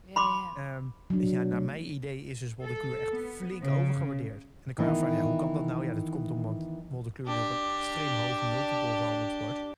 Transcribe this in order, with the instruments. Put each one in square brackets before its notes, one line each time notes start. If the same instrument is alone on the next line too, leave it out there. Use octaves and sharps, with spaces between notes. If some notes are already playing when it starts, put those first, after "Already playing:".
[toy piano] B5 C6 D6
[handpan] F#3 D4
A3
[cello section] A4
B3
C#3
[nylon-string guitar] D#3 E3 B3 D#4 E4
[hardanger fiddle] D4 G4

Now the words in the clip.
Ja, ja, ja. Ehm, dus ja, naar mijn idee is dus Kluwer echt flink overgewaardeerd. En dan kan je afvragen, ja, hoe kan dat nou? Ja, dat komt omdat Kluwer nu op een extreem hoge multiple verhandeld wordt.